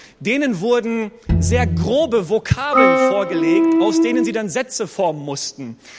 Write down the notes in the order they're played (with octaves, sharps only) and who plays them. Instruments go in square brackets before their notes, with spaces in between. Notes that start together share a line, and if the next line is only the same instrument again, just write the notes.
[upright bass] F2 E3
[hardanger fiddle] C4 [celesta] D#6 E6 C#7
[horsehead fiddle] E4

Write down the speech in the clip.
denen wurden sehr grobe Vokabeln vorgelegt, aus denen sie dann Sätze formen mussten.